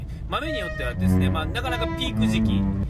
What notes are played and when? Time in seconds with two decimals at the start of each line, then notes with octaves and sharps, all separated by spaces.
0.45 D#5
0.98 F#2
1.64 E4
2.10 A2
2.49 G2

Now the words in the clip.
豆によってはですね、まあなかなかピーク時期、